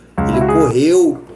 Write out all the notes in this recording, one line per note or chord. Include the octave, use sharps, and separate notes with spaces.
C#2
E4
F#4
G#4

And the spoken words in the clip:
ele correu